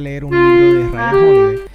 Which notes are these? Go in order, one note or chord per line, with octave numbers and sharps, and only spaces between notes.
F4
A#3
G4